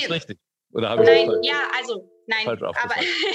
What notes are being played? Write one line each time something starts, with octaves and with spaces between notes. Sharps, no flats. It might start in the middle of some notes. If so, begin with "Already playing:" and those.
F4 A4 A#4 E5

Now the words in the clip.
das richtig? Oder habe ich nein, das falsch? Ja, also nein, aber